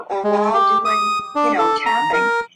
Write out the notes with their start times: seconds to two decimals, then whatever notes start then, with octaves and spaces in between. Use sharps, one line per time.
0.24 G#3
0.54 G4
0.85 D#6
1.35 D4
1.58 A4
1.86 A#5
2.13 A#4